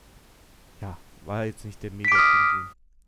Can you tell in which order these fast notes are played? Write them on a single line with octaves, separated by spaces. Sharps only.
B6 D7 D6 F6 D#6